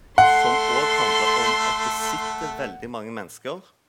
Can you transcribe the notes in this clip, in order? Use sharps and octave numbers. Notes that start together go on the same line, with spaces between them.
A3 A4 F#5 C6